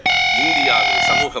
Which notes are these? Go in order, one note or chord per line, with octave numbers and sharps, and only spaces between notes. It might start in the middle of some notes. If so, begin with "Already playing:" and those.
F5 F#5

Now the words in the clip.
இந்தியாவில் சமூக